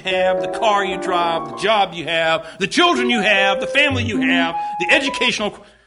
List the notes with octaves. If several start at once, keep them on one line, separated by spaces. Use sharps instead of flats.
F#3
A#4
E4
G4
C6
F4
D4
E4
A#3
C#6
C6
F#4
F#5
C5
G2
C4
G#5
B5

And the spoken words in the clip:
have, the car you drive, the job you have, the children you have, the family you have, the educational,